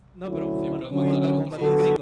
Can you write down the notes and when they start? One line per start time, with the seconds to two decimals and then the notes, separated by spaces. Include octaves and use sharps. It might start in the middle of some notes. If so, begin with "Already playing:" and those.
0.24 D2 D3 F#3 C#4 E4
0.91 D3 F#3 C#4
1.59 D3 F#3 B3 F#4 A4